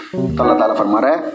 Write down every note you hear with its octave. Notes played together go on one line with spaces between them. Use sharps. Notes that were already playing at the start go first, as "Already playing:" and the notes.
C3 F#3
D#2
B3 D#4 C#5 F#5
C#5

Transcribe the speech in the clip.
تو اللہ تعالیٰ فرما رہا ہے،